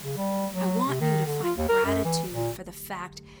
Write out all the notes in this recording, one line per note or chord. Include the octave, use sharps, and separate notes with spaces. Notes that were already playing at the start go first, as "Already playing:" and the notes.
C#3
G3
F#3
C3
D#3
D3
F4
D#2
A#4
F#2
E3
A#2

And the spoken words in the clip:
I want you to find gratitude for the fact